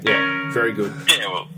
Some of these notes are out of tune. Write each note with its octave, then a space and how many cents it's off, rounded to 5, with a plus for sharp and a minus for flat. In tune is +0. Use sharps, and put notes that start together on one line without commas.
C#4 +0 A#4 +0